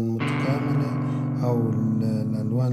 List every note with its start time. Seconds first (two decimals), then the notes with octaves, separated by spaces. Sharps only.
0.20 B2 D3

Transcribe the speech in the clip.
المتكاملة أو الألوان